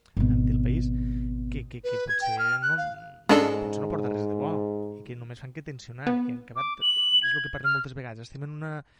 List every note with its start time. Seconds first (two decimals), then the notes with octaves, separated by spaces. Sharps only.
0.17 G#1 B2
1.83 B4
2.08 G#6
2.21 G5
2.38 F6
2.62 F#6
2.77 F5
3.29 G#2 G#3 C#4 D4 A4 D#5 A5
6.07 B3
6.56 D6
6.82 F#7
7.23 G#6
7.65 F6